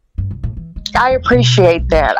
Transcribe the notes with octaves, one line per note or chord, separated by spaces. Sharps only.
G2
C2
A2
E3
G#3
D#3
E2
B2
E3
B1
G#1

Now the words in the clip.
I appreciate that.